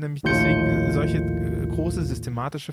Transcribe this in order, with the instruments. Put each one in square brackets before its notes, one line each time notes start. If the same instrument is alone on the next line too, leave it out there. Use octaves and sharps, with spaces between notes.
[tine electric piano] A#1 D#2 A2 F4 G6 C#7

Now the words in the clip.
nämlich deswegen, äh, solche äh, große systematische